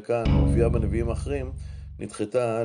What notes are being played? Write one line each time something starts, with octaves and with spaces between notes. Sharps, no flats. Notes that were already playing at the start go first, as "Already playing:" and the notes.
F#1 C#2